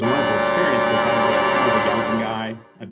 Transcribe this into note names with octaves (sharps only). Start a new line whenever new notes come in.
D2 A#2 G3 C#5 D5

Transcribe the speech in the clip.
a wonderful experience because I was a you know I was a young guy. I'd